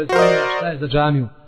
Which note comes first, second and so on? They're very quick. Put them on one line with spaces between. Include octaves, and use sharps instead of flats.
F#4 C5 A#4 D#5 D5